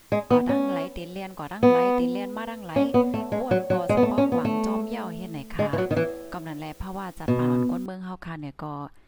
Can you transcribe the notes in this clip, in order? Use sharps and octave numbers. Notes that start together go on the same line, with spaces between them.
G#3
B3
C#4
B3
C#4
B3
A3
G#3
F#3
F#3
G#3
B3
A3
C#4
B3
A3
G#3
E3
F#3
D#3
E3
B2